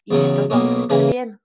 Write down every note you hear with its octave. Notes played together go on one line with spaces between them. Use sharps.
E2 C#3 F#3 C#4
B1 B2 A#3 C#4
C#3 E3 A#3